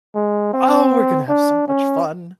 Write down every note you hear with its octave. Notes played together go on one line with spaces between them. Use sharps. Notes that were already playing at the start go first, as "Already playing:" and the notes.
G#3
C4
D4
C#4